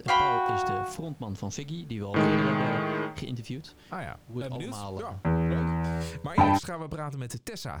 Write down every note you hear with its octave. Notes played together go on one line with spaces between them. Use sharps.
F#4 F5 G5 B5
A2 D#3 G#3
E2
G2 G5 A5 B5